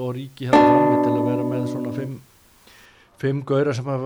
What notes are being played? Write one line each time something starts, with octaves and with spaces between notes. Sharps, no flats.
B2 D4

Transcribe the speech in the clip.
og ríki hérna frammi til að vera með svona fimm fimm gauðra sem